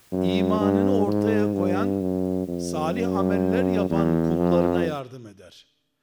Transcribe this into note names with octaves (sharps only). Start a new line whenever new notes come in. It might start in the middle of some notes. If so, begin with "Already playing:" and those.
F#2
G2
G#2
G2
F#2
F2
F#2
E2
F2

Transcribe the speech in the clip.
imanını ortaya koyan, salih ameller yapan kullarına yardım eder.